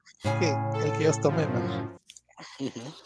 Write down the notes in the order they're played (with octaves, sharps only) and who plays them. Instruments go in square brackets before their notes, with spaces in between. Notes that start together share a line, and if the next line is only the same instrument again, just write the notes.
[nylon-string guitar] A2 C#3 G#5
[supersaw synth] A4
F#2 F3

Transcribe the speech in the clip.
el que ellos tomen, ¿verdad?